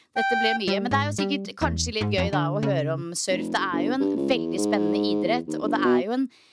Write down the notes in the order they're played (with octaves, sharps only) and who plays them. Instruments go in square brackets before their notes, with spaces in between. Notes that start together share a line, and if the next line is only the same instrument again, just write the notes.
[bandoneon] G5
[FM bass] G3
G#2
G3
E2
G#2
F2
D3
C#3
[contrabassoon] F1
F#1
G1
G2
C#2
E2
G#2
E2
D#2
G1
B2